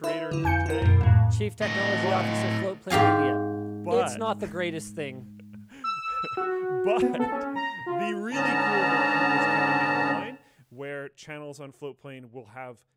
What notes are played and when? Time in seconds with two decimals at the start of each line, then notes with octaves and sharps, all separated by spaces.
0.04 E4 B4 E5
0.31 D3 E4
0.44 F2 G#5 G6 C#7
0.66 E4 A#4
0.82 F#2 B2
1.01 F2 A2
1.61 A2 D#5
2.90 G#2 G4 F5 G#5
5.84 E6
6.21 E6
6.37 F#4
7.02 B3
7.20 A4
7.32 C#4
7.56 A#5
7.86 F4
8.32 G#2 D3 B3 C#4 A5 A#5